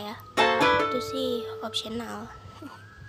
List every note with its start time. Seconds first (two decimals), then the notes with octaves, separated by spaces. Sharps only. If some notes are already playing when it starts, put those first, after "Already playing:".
0.37 A#3 F#4 A4 C5 A5
0.61 D4 E4 B4
0.79 A4